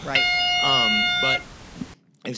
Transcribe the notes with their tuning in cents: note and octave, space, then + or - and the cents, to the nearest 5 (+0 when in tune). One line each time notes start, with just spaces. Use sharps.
F5 +40